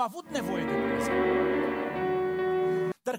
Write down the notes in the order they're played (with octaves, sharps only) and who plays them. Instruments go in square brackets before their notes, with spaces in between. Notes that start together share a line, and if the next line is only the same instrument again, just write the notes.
[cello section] D2 D3 A#3 C#4 E4
[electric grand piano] G4
F#4
D4
[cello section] E2 D3 G3 [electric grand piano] F#4
[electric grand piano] F#4